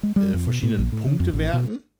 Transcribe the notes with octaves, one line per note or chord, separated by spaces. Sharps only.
G#3
G3
F2
B2
A2
A#1
A2
C#3
F2
A1
B2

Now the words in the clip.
äh, verschiedenen Punktewerten